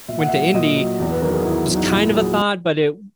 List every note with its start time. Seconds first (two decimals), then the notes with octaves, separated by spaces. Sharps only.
0.08 A#2 E5
0.19 F#5
0.28 F#3 E5
0.54 A#2 D#5
0.77 F#3
1.00 E2
1.11 B4
1.22 D#3 F#3 A#4
1.33 G#4
1.45 E2 E4
1.68 D#3 F#3
1.75 D#4
1.90 A#2 E4
2.13 F#3 G#4